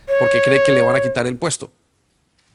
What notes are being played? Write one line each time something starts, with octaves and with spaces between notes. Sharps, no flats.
C#5